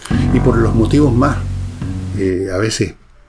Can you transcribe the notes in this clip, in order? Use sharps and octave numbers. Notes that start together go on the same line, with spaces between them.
F#1 B3
F#2